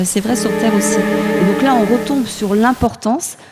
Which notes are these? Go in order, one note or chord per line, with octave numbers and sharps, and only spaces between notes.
F3 G#3 D4 D#4 G#4 A4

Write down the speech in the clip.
Et c'est vrai sur Terre aussi. Et donc là, on retombe sur l'importance